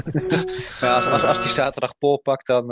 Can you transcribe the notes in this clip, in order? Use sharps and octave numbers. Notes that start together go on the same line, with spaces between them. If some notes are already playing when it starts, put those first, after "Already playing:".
F#4
A#2 F#3 E6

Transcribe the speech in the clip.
maar als, als, als die zaterdag pol pakt, dan.